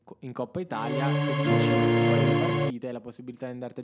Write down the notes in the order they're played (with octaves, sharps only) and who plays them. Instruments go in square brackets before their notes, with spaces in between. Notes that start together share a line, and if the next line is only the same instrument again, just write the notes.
[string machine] D3 C#5 C6
[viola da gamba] A#2 F4